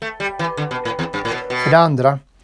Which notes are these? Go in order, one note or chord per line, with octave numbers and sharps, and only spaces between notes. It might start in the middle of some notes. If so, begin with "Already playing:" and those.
A3
G3
E3
D3
B2
A2
E2
G2
A2
B2
B2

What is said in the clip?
För det andra,